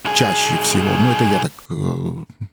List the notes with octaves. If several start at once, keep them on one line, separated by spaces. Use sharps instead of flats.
B1 G#4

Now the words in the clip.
Чаще всего. Ну, это я так э,